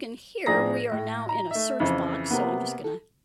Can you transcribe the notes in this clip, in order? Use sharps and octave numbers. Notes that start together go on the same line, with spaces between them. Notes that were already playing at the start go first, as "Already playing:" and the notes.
A2 F3 D4 G#4 A#5 A#6
A2
A#5
A3 E5
F2 C#3 E3
C3 A#3 B3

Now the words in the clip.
can hear, we are now in a search box, so I'm just going to